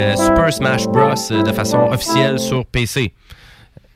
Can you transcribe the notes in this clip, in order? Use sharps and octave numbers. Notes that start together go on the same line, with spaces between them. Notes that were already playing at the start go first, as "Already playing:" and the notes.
Already playing: G2 G3 C4
E4
A2 G3 C4
A4
A2 G3 C4 E4
D4
C3 A3 C4 E4